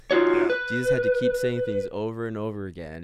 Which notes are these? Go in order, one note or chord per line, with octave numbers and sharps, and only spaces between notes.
D#4 F4 F#4 C#5
B4